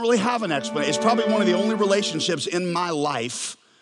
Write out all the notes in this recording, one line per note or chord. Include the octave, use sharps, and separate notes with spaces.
A3 A#3 F#4 A4 D5